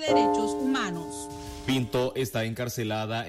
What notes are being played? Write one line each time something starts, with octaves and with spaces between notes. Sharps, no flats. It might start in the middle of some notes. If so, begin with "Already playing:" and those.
D4 G#4 C5 F5 A5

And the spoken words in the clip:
derechos humanos. Pinto está encarcelada